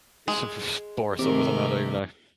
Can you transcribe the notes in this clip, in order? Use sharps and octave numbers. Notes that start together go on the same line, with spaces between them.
G#3
C3 D#3 A3 A#4 D6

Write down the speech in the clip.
some Borisov or something. I don't even know.